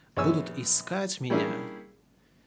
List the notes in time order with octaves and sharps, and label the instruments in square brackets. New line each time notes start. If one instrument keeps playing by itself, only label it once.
[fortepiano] A#1 B3 C#5 G#5 E6
G3 A#3 C#4 D4 E4 G#4